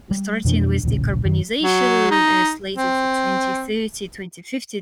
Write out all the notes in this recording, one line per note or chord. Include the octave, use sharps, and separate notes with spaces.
G3
F2 B2 E3 D4
D#1 A#1 A2 C#3
F#2 D#3 F#3
F#3
D#4
C4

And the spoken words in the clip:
uh, starting with decarbonization uh, slated for 2030, 2050,